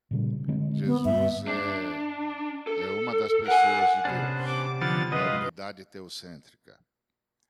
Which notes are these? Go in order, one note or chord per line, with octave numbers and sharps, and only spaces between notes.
A#2 C#3 G3
D3 G#3 C4
B3
G2 A#3 E5
D4
A4
A#4 F#5 G#5
C3 B3 C#4 D4 C5
D6
D3 F3 B3 A6
F#2 G#3 F4 B4 D#5 F5